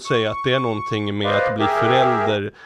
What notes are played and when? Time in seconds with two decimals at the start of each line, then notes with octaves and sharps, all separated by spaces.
0.05 C#6
1.24 B4 C5 D5 D#5 F5
1.60 G4 G#4 A#4 E5